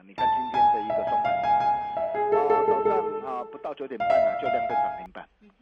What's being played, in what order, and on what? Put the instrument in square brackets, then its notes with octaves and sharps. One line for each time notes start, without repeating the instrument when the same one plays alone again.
[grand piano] A5
G#5
E5
G#5
F5
G#5
G#5
E5
G#4
A4
A4
A4
A4
F5
E5
F5
G#5